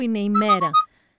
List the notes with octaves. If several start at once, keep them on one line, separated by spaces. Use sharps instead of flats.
E6
D#6
C#6
D#6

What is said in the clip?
είναι η μέρα